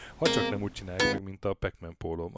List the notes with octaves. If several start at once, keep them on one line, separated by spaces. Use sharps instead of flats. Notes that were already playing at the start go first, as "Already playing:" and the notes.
B2 G#3 A#3 C4
D#3 G#3 B3 C4 F4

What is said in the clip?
Ha csak nem úgy csinálják meg, mint a Pac-Man pólóm.